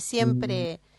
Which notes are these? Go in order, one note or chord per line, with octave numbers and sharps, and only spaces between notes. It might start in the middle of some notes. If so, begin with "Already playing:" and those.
B2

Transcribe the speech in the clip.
siempre